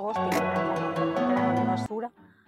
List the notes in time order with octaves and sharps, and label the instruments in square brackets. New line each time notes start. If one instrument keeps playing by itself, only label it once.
[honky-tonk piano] A5
[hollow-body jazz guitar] F#2 [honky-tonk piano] C#5 F#5
[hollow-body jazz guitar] F#2 [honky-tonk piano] B4 E5
[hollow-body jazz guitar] E3 [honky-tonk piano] C#5
[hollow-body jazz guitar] E3 [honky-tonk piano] B4
[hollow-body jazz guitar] E3 [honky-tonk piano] C#5
[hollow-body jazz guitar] B3 [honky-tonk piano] C#5 F#5
[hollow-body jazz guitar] A2 [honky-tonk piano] F#5 B5
[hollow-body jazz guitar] A2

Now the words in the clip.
ghosting, ven aquí al lado de los contenedores de basura.